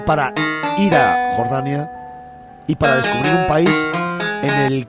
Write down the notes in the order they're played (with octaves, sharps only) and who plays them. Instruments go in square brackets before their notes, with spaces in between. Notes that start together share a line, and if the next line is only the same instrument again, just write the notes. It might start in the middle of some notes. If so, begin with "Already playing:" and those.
Already playing: [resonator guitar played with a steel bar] G#3
D#3
D4
B3
A#3
G#3
F#3
D#3
F3
G#3
G#3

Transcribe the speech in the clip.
para ir a Jordania y para descubrir un país en el